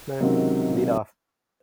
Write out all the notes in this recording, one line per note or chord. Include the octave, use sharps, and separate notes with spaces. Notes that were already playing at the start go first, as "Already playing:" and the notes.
C#2 C3 D#3 F#3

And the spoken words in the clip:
No, lead off.